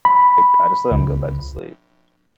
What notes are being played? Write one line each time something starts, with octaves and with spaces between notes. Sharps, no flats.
B5
C#2